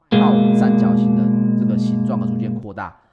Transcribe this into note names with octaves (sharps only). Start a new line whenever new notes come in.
B2 G#3 A#3